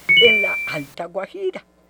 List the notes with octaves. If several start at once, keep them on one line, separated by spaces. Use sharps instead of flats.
C#7
F#7
D7